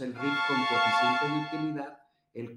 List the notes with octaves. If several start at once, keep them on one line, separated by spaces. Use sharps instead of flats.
F5 A5 C#6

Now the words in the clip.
el RIF con coeficiente de utilidad, el